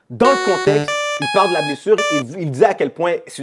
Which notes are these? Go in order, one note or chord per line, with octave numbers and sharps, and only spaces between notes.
F#4
D3
D5
G#5
D5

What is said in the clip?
Dans le contexte, il parle de la blessure, il, il dit à quel point c'est